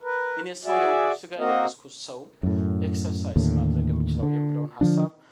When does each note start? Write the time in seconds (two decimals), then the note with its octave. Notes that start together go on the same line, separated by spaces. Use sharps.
0.01 A#4 B4
0.65 F#4 G#4 D5 E5
1.38 A#3 C4 F#4 A#4 D#5
2.43 F#2 A2
3.36 D#2 A2 D3
4.23 D3
4.81 D3 F3 D4